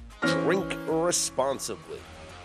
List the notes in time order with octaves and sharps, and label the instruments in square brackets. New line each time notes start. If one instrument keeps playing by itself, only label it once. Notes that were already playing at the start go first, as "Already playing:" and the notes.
[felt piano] E3 C#4 C5 F6 A#6